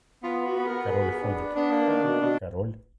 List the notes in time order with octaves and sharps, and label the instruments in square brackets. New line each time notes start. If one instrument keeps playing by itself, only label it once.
[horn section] B3 [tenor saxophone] F4
[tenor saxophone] F#4
[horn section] B3
[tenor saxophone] A#4
G#4
F#4
G#4
D4
[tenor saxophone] B3 [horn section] D4
[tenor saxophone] A#3
D#3
B2
B2